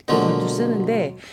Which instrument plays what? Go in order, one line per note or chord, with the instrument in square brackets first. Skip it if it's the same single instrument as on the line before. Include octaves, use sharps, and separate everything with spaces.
[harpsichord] B2 D3 F3 F#3 G#3 A#3